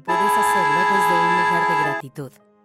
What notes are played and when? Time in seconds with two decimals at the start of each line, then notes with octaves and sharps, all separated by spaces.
0.08 E4 G#4 A5